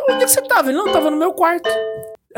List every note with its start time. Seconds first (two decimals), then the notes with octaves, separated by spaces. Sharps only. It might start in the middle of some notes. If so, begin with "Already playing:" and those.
0.08 D4 C5 A5 C6
0.86 G4 C5 G5 C6
1.64 A4 E5 C6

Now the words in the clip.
Onde é que você tava? Ele não tava no meu quarto.